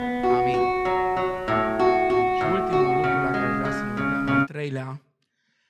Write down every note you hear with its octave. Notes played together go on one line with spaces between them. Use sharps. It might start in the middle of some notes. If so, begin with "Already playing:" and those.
Already playing: B3
F#4
F#4
F#3
F#3
A2
F#4
F#4
A2
F#4
C#3
G#3
G#3
C#3
C#3